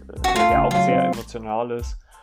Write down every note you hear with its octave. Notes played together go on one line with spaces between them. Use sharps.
F#4
A3 F4
C#3
F#3 F4
C4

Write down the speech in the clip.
ähm, der auch sehr emotional ist,